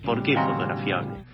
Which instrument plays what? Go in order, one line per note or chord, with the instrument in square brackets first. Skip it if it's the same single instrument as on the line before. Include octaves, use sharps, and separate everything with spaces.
[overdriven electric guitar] A2 C#3 [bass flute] G3
[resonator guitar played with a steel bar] D#3 F#3 C4 [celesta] F5 G5 G#5